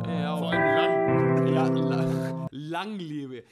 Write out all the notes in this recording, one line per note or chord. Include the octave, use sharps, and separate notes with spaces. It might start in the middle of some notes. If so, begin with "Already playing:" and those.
Already playing: A#2 F3
E4 G4
C3 E3